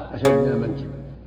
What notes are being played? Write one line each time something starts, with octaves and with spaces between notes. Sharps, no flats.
C#3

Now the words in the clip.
أشد من المنكب.